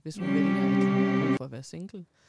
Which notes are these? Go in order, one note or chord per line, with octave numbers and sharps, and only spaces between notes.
C3 G3 C#4 G4